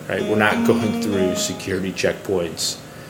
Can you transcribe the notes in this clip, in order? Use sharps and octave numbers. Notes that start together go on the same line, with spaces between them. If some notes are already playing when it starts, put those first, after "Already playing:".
G#3
A#3
A#3
G#3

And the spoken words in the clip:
Right, we're not going through security checkpoints.